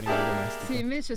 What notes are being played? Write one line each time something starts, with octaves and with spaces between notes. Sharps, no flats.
A#3 D4 E4 G4 G#4 A5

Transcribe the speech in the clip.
animale domestico. Sì, invece